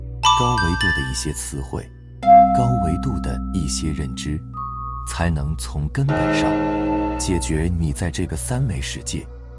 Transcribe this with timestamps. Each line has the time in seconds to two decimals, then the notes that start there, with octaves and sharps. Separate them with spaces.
0.23 A5 B5 D6
0.58 G6
0.81 A6 F#7
2.23 G3 C4 F5 E6
4.54 C#6 D#6
6.09 D#2 G#2 A5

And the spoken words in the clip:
高维度的一些词汇，高维度的一些认知，才能从根本上解决你在这个三维世界